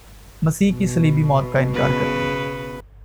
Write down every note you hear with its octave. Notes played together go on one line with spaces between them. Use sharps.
B2
C#3 B4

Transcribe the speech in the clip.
مسیح کی سلیبی موت کا انکار کر رہے ہیں۔